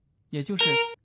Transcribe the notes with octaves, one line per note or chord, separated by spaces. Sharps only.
A#4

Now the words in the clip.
也就是